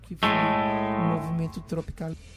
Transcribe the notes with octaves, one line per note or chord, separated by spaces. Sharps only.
A2 G#3 A3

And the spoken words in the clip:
que foi o movimento Tropical.